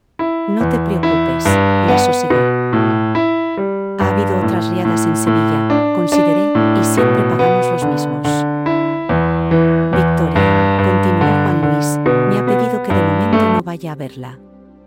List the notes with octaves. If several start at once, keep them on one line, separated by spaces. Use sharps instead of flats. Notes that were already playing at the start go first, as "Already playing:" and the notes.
E4
E2
E4
G2
B3
B2
A2
E4
G3
G2
A2
A2
A2
D4
D4
A2
B2
B3
D3
D3
E4
E2
E3
E2
G2
G2
D3
D3
B2
B3
G2
A3